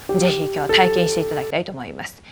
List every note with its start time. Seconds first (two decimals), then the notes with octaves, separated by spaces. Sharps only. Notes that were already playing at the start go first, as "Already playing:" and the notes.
0.09 G4
0.69 A4